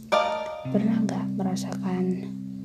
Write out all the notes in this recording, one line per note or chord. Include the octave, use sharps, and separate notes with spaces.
A#4 D5 D#5 F5 A5